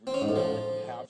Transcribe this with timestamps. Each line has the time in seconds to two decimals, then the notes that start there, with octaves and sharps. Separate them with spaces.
0.07 C4
0.14 C#4
0.21 G#2
0.29 A2
0.36 F3